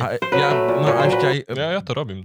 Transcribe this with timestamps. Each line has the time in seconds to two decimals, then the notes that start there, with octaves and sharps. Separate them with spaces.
0.22 C5
0.32 F#3 B4
0.51 A3
0.68 A#2
0.86 A#2 C#5
0.99 F#3 C5
1.12 B4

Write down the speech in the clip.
A ja, no a ešte aj, Ja, ja to robím.